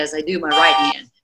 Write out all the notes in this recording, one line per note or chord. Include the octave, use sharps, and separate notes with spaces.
G5 A#5 D6 G7